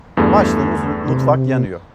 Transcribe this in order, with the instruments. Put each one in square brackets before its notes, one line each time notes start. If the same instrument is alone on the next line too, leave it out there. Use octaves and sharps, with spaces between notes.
[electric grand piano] E2 G2 A3
[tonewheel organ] C3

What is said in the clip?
Başlığımız mutfak yanıyor.